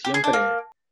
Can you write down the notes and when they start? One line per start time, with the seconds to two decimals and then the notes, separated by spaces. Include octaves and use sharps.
0.05 G4
0.14 G#4
0.24 D4
0.33 A#3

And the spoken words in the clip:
Siempre,